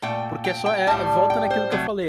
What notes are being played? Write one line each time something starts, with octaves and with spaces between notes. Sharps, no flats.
A#2 A3 G5
G5
G5
A2 G3 A5
G5
C5
C3 F#3 A3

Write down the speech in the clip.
Porque é só. É, é- volta naquilo que eu falei.